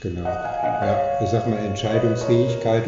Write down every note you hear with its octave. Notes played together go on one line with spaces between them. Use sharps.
D#5 F#5
F5 G#5
D#5 F#5
C#5 F5
C#5
B4 D#5
A#4 C#5
A#4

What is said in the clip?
Genau. Ja. ja, ich sag mal Entscheidungsfähigkeit